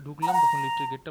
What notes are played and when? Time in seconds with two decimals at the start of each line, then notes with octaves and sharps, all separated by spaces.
0.22 A#5
0.28 F#5
0.33 A#5